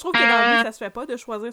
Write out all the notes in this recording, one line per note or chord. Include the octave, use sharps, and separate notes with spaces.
A#3